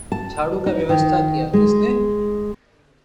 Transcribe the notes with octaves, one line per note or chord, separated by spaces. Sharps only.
A5
D#4
D#3
G#3